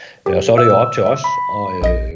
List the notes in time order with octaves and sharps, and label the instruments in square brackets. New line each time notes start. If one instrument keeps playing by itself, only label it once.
[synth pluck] G4
[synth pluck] E5 [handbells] E6
[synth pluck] E5
[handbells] B5
[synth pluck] A#1 D#5 A#6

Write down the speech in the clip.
Øh, og så er det jo op til os at, øh,